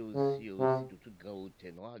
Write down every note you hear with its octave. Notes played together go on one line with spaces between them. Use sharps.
C#3
C3